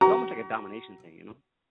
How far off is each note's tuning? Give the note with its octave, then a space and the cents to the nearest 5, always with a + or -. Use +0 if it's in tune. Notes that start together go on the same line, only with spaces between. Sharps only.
F#4 +40 A#5 +0